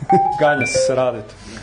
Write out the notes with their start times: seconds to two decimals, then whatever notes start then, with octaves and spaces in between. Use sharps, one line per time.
0.10 G5
0.25 G#5
0.47 F#6
0.61 D7
0.75 C5